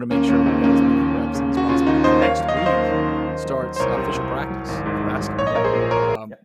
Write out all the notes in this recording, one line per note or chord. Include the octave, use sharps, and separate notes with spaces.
D#2 A#3 C#4
D#2 A#3 C#4
C#3 C4 D#4
F3 A#3 C#4
F3
D#2
D#2
C#3
D#2
F#4
C#3 C#4 F4
D#2 D#4 F#4
D#2 C5 D#5
D#3 C#5 F5
F#3
D#5
F#3 F5
C5 D#5
D#2
D#3
D#3
D#3
F#3
F#3
C5
C2 A#4 C#5
C3
C2
F#3
F#3
G#1
G#2
G#2
F#3
A#1 C#5
D#5
A#1 A#4 C#5
G#4 C5
A#2
A#4 C#5